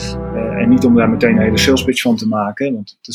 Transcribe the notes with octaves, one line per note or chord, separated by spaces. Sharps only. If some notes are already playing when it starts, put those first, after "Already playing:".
Already playing: C2 B2 E3 G3
G1 G2
D3 F#3
F#1 E2 C3 E3 G3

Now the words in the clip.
uh, en niet om daar meteen een hele sales pitch van te maken, want dat